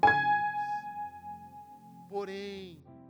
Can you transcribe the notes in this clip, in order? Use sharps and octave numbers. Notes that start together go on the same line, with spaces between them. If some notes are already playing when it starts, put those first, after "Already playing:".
G#5 G#6